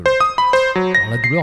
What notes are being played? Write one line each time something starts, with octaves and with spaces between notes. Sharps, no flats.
C5
D#6
B5
C5
F#3
A#6
C7